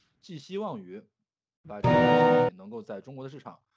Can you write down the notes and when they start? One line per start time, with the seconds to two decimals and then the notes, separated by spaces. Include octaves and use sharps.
1.84 B2 D#3 E3 B3 D5 A#5